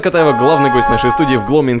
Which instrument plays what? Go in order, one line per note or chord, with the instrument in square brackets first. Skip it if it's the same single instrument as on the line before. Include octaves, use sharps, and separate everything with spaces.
[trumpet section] C#4 C#5 G#5